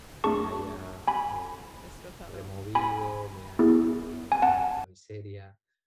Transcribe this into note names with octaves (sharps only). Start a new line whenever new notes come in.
A3 D4 G#4 A5 C#6
G#5 B5
G#5 B5
B3 E4 G#4
G#5
F#5 A5